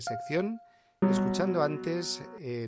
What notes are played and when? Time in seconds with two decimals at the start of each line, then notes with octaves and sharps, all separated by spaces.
0.07 F5
1.02 B2 F#3 G3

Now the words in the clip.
sección escuchando antes eh,